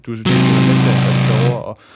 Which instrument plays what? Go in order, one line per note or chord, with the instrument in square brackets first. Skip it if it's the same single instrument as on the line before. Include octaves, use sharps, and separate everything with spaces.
[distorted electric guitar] C3 F#3